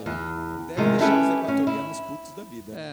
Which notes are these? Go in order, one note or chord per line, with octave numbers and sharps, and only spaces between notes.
E2
C3 D#3 F3 G#3
C#4 E4 G4 A4 B4 E5
C#4
E4